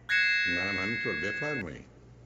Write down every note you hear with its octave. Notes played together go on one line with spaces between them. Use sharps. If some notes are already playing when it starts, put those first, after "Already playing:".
F#6 G#6 A#6 C7 C#7 E7